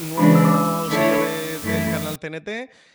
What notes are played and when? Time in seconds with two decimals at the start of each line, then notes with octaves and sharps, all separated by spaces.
0.17 C#3 E3 G#3 D4 B5
0.35 E6
0.45 D6
0.54 E6
0.90 D3 A3 E4 A4 C#5
1.62 F#2 E3 A3 E4